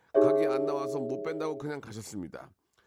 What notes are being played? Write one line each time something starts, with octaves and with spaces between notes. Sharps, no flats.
D#4 G4 G#4 C#5 E5